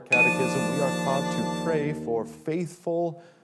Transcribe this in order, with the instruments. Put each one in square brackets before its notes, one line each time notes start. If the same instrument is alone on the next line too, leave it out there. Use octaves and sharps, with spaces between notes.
[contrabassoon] D#2 [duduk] F3 [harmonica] D4 A5 [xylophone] D#7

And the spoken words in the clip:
catechism, we are taught to pray for faithful